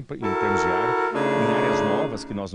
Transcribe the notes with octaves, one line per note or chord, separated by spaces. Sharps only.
E4 F#4 A4 A#4
C#3 A3 D4 D#4 F4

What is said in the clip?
em, em, termos de área, em áreas novas que nós